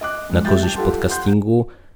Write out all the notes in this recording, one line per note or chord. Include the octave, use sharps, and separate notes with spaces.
D#5 D6 F#6
F2 G#2
G2 G4 E5 G6 A6
G5 A5
F4 G4 A4 F#5 C6
F#5 C6 G6